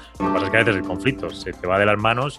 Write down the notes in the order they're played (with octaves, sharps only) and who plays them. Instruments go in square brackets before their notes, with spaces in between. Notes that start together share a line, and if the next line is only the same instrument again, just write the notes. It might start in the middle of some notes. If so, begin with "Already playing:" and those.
[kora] G2 A3 G4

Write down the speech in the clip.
Lo que pasa es que a veces el conflicto se te va de las manos